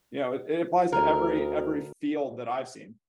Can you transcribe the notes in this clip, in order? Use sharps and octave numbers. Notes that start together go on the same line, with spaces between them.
D2 A#4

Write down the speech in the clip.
You know, it, it, applies to every every field that I've seen.